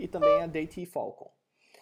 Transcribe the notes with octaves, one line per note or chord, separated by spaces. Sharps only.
D5